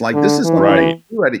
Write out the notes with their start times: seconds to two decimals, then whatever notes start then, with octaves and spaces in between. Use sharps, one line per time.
0.14 D3
0.45 E3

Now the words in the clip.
Like this is something right. I do.